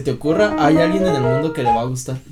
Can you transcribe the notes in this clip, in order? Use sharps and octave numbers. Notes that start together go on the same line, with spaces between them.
E5
E4
D#4
D#4
C#4
D#4 D#5
E4
C#5
G#4
A#4 E5
G#5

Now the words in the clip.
te ocurra, hay alguien en el mundo que le va a gustar.